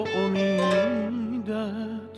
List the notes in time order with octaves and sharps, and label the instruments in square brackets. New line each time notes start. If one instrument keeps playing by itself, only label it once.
[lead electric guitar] A4
D5
[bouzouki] C5 G5
G3 C#4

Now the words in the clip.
امیدت